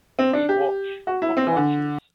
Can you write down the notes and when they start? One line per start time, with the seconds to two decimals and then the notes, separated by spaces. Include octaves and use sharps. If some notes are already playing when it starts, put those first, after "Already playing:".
0.19 C4
0.33 D4
0.49 G4
1.07 F#4
1.22 E4
1.37 C4
1.47 E3
1.56 D3